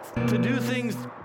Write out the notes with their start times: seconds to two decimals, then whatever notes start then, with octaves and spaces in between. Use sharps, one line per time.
0.16 B2 A#3 B3 D5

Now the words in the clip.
to do things